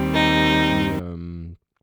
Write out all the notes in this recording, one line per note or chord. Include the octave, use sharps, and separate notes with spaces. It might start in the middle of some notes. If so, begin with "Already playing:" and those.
Already playing: D#2 D#3 G3 C4
D#4